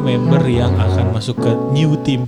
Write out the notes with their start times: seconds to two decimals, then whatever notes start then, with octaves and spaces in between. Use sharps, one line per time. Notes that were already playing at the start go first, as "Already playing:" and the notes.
Already playing: D2 D3 G3 B3
0.26 E3
0.53 E2
0.63 F#2
1.37 B2 A3 C#4